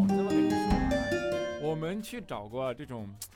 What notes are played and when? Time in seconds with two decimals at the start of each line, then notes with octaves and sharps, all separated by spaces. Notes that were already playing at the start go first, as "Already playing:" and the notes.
Already playing: G3
0.09 G4
0.30 D#4
0.50 G#4
0.70 A#3 C4
0.91 D5
1.11 F4
1.32 C5